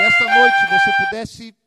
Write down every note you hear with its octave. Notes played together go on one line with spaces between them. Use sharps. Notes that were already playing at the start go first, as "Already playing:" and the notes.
Already playing: F5
G5
G5